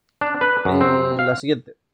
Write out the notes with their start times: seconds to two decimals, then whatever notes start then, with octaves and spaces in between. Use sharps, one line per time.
0.21 D4
0.41 B4
0.65 F#2
0.81 C4
1.19 F5